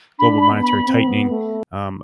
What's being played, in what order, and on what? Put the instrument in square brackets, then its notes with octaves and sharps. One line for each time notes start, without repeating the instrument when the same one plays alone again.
[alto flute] D4 [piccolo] B5
[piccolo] A5
B5
[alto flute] B3
[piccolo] B5
[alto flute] C4
B3
A3